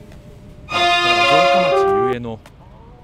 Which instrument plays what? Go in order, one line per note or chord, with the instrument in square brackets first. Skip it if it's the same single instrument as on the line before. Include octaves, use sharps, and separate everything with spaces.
[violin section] F4 F5 D#6
[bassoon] C#4
G4